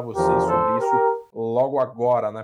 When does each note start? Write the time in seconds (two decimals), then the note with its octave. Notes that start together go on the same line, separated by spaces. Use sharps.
0.14 E2 D3 F3 G4 A#4
0.47 A4 C5
0.79 G4 A#4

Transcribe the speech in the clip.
vocês sobre isso logo agora, né?